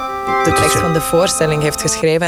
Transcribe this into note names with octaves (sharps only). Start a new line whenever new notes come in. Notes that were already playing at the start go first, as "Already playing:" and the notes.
Already playing: C4 D6
G4
C6
D6
C4 D#6
C4
A3
A3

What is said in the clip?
de tekst van de voorstelling heeft geschreven.